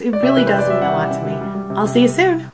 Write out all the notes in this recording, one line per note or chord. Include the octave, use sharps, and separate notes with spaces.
D5
C3 E5
E3 B4
C5
C3
D5
G3 E5
C3 F#5
E3
C3
G3
G3
G3
C3
C3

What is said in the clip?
It really does mean a lot to me. I'll see you soon.